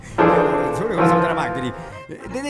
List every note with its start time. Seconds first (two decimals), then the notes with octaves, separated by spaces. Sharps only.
0.18 E3 F3 D4 G#4 A4 C5
0.98 E3 F3 F4